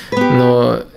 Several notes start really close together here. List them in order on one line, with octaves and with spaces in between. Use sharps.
B4 B3 G4